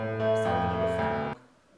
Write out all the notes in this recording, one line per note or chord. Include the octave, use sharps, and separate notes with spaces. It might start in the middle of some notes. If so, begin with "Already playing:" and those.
Already playing: A2
A3
F2
A3
D2